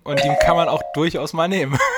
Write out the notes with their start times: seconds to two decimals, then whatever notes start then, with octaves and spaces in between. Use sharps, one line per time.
0.13 C#5
0.21 F5
0.29 F#5
0.38 D#5
0.46 F5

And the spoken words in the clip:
und die kann man auch durchaus mal nehmen.